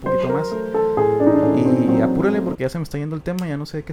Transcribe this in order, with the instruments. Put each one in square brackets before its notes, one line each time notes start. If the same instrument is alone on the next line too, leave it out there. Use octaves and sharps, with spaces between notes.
[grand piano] F#3 C5
A#4
A3
A4
A2 G#4
D4
D#4
D4
A2 C#4
C4
F#3 C4
A3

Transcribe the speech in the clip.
poquito más. Y apúrale porque ya se me está yendo el tema, ya no sé de qué,